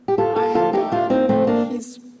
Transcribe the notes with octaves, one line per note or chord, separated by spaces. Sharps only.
G4
D2 F4 A4
F4 A4
D3 F3 F4 A4
D#4 G4
D2 D4 F4
C4 D#4
D3 F3 A3 C4
A#3 D4